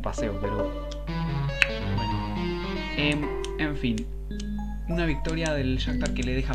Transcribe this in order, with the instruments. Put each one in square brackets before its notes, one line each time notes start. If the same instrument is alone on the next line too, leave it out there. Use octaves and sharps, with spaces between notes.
[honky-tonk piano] D4
B4
D4
[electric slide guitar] E3
C#3
C#5
A3
G2
A#5
G#2
F3
G3
D#4
E2
[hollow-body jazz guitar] F4 G4 B5
[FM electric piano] G#3
G#5
E5
A#5
C4
F#2
B3
G3
F2